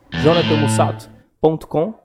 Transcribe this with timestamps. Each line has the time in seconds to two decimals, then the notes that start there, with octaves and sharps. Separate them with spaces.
0.14 E2
0.23 A#2
0.32 D#3
0.41 A2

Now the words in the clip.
jonathanmussato.com.